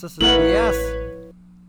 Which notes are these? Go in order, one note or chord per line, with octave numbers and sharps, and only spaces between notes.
A1 A3 E4 A#4 B4 C#5 F#5 F#7